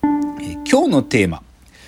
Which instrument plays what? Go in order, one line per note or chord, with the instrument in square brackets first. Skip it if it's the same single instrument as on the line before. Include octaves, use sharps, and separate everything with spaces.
[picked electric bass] D4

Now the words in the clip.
えー今日のテーマ、